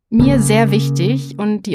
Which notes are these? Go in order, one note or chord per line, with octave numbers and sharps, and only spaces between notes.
C#3 A#3